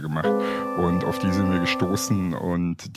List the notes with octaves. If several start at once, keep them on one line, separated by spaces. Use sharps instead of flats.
G#3 C4 G#4 B4 D5 F5 A5 D6